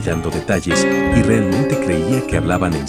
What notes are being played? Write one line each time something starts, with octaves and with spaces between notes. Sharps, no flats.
G#4 F5 F#5
C#3 G3 C4 C#4 G4 C5 C#5
C#4 D#4